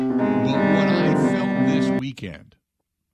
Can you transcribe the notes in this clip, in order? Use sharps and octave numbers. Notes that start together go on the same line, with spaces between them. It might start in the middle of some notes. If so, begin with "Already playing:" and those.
Already playing: C3
B2
G#2 G#3
G#2 G3
F3
D#3
D3
C3
B2 G3
C3